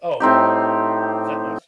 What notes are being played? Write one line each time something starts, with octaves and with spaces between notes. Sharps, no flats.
A2 C4 D#4 G4